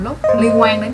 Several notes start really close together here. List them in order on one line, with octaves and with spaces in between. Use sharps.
D#5 C5 A#3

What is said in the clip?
lúc, liên quan đến